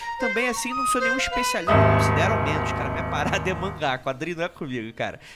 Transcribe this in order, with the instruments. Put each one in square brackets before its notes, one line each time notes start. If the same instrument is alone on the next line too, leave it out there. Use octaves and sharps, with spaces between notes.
[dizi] A#5
C5
C#6
A#5
D#6
C5
F5
B4
[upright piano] D#1 G#1 G#2 E5 D#6